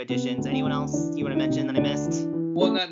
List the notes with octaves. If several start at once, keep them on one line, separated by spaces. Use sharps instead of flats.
C3 B3
D2
C4
D2
E3 D4
D2
D#4
C3
D2 D4
E3
E3
A3 C#4